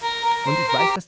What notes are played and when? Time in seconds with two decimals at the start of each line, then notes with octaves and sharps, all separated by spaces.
0.03 A#4
0.24 A#4
0.47 C5
0.68 A#4
0.79 G4